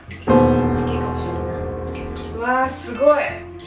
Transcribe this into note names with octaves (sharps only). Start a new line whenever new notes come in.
E1 D#2 B3 C5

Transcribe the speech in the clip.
私はそっち系かもしれんなわーすごい。